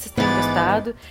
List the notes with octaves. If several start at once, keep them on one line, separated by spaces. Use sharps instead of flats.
G#2 E3 B3 B5 D6 A6